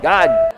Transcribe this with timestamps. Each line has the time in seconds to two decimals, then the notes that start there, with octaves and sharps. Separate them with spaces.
0.19 E5